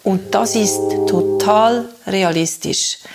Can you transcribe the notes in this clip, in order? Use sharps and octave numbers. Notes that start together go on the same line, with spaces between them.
G#2 G4